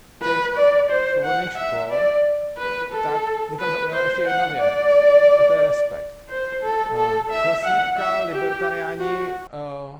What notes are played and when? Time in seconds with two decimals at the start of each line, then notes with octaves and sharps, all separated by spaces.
0.22 B4
0.56 D5
0.90 C5
1.23 F#5
1.57 E5
1.90 D5
2.58 B4
2.92 A4
3.59 B4
3.93 C5
4.26 F#5
4.60 D5
6.29 C5
6.63 A4
6.97 A4
7.31 E5
7.64 F#5
7.98 E5
8.32 G4
8.99 F#4